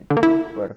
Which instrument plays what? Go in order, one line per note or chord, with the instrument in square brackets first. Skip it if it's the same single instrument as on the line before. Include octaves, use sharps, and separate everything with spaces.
[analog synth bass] D3
A#3
E4